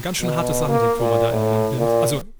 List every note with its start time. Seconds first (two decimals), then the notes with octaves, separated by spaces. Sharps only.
0.21 B2
0.68 A#3
1.00 A#2
1.32 A2
1.77 A#2